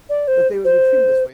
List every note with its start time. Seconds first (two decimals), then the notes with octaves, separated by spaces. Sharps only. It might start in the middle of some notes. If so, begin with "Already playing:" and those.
0.09 D5
0.28 C5
0.64 C5